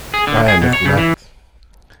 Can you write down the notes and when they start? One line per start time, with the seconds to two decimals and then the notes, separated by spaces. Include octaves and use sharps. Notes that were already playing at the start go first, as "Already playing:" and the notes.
0.14 G#4
0.27 D3
0.48 G#4
0.62 B2
0.73 C#5
0.85 C#3
0.97 E3